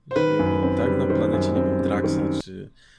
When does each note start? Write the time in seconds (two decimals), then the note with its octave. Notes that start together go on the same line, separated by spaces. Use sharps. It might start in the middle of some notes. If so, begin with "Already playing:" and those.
0.11 C5
0.16 D#3 B4
0.39 F#2
0.46 B4
0.63 C4
0.79 B4
0.85 G3
1.10 D#3 C5
1.33 F#2
1.56 C4
1.80 G3
2.04 D#3